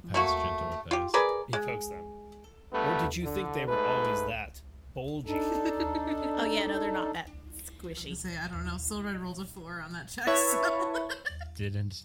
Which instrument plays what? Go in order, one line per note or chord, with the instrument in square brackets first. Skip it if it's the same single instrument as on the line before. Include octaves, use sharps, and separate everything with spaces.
[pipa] A3 A#3 F#4
F4 G4
G#4 A#4 B4 D5
G#3
[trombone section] G2 A3 B3
D3
G#2 A3 B4
[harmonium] D4 D#4 A4
[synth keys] E4 B4 C#5 E5 A5 C#6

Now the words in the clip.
past Gentorpos. He pokes them. Or did you think they were always that bulgy? Oh yeah, no, they're not that squishy. Say I don't know. Soul Red rolled a four on that check, so Didn't